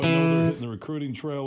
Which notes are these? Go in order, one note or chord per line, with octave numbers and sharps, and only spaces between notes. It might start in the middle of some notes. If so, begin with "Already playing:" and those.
E3